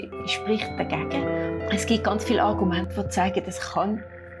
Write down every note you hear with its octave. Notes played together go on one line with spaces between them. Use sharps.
C3 G4
F#5
F#5
D3 F#5
C4
G4
E3 E5
A4
A4
D3 E5
A4
A4
B4
E4
E4
E4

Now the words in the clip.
spricht dagegen. Es gibt ganz viele Argumente, die zeigen, das kann,